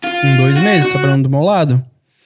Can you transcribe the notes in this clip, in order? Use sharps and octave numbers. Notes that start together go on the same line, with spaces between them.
F4
F#4
F#4